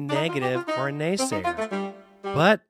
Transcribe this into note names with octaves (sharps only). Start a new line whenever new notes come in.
D4
D#4
F4
G4
F4
D#4
C4
D#4
F4
A3
G3
G3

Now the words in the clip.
negative or a naysayer, but